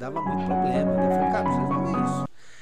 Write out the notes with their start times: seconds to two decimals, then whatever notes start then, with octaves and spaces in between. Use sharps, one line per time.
0.16 B5
0.26 F#2 G#5
0.49 F#3 C#4 F#5
0.74 F#2 D#5
0.86 C#5
0.98 F#3 C#4 G#5
1.10 F#5
1.22 F#2 G#5
1.46 C#3 B3 B5
1.70 F#2 C#6
1.94 C#3 B3 D#6